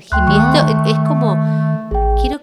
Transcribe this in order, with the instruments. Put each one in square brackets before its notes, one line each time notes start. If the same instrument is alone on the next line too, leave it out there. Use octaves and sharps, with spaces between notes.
[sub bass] D2 [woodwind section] A3 [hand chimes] G5 C6 F#6
[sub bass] D#3 [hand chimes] C#6
[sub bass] A1 [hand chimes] G#4 G5